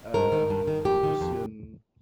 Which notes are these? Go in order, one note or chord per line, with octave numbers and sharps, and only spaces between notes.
G2 A#4
D#3
G2
D#3
F2 G4
D#3
F2